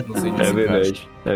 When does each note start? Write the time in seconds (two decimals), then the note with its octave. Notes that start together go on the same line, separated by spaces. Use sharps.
0.16 F#3
0.22 F3
0.28 G#2
0.34 F#2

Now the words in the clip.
Não seja é esse verdade, cara.